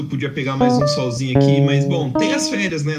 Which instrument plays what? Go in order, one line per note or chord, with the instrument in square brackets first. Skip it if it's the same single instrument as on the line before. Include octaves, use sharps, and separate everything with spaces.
[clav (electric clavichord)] B3
D5
C#3
D#4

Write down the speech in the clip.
eu podia pegar mais um solzinho aqui, mas bom, tem as férias, né?